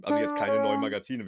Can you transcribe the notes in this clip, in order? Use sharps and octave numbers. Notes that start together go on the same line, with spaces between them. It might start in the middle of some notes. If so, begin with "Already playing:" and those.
D4
C#4